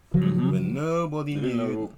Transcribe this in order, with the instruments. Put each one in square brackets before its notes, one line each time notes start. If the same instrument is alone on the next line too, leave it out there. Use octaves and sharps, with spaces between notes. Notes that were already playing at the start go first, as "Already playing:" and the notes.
[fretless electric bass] C#3 F3 F#3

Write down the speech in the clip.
Mm-hmm. when nobody knew know.